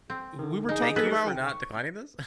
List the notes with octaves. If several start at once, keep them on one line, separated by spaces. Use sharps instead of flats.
C4
D3 D#3
D#4 G#4 D#5
A4 B4
G5
C#6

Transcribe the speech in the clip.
We were Thank talking you about for not declining this.